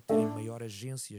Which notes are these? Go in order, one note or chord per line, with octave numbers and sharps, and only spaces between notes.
A3 D4